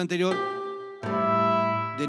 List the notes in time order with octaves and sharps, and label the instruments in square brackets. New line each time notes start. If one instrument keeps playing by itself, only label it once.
[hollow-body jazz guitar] G4
[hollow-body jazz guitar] A2 G3 [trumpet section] E4 E5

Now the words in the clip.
anterior de